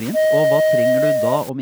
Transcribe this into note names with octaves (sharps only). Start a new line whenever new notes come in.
D#5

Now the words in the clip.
vrient. Og hva trenger du da om